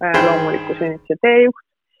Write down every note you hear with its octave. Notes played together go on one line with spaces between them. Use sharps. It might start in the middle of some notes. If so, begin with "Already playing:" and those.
G2 D#3 G#4 C5 G5 B5